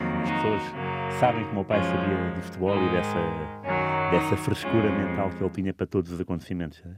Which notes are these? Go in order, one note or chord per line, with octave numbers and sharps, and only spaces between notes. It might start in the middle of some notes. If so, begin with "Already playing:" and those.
Already playing: F2 D#3 F#3 A#3
D#4 F#4
F#2 C#3 F#3 A#3
D#4
F#2 F3 G#3 C#4 F4
G#2 D#3 G#3 D#4
F#2 D#3 F#3 C#4
D#4
F2 F3 G#3 C#4 F4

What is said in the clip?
As pessoas sabem que o meu pai sabia de futebol e dessa, dessa frescura mental que ele tinha para todos os acontecimentos.